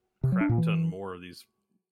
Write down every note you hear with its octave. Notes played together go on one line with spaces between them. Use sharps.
C3
F#3
D4
A#2
E3